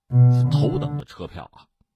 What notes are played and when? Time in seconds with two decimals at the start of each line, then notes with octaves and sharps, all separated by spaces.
0.11 B2
0.47 D3